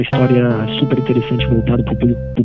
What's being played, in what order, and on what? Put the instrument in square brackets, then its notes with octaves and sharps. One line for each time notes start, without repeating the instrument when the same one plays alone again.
[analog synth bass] C#3 [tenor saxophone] C4
[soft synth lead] A3 [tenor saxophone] A4
[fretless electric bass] C2 [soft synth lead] C5